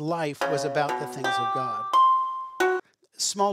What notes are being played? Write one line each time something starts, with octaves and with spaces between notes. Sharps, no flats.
C#3
B2
G4
C6
F#4